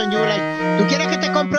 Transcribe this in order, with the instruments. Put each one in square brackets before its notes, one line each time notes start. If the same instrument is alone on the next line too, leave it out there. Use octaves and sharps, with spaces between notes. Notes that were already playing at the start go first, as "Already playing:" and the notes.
Already playing: [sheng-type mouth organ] F#4
[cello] D#3 [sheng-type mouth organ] D#5
[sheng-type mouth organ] D#4
[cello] F3 [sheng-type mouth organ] A#4
[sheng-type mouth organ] D#5
[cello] F#3 [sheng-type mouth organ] F#4
[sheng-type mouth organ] F#4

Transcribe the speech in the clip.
and you were like, ¿tú quieres que te compre